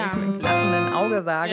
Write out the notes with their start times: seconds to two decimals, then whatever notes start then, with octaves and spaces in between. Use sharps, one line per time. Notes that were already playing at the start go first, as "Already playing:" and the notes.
0.13 G3
0.43 A2 C4 F4 F5 D#6